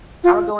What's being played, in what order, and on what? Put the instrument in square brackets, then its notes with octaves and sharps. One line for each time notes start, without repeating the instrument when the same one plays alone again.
[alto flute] F4